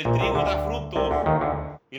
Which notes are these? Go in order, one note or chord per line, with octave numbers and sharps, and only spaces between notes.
A#1 A#2
C2 C3
D2 D3
C2 C3
D2 D3
D#2 D#3
D2 D3